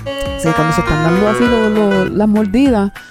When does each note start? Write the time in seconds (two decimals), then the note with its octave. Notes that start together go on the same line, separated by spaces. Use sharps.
0.06 C#4
0.46 A#3
0.87 F4
1.07 B3
1.26 B2
1.42 B4
1.74 E3
1.91 B4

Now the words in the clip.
Cuando se están dando así las mordidas,